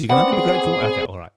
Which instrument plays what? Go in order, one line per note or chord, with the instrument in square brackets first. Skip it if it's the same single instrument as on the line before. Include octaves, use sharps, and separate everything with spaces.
[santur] B3 C4 D5 [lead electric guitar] F#5
[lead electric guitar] G#4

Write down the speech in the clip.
You can only be grateful. Okay, all right.